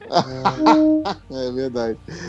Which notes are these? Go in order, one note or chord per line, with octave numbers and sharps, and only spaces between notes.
C3
D#4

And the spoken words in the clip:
É verdade.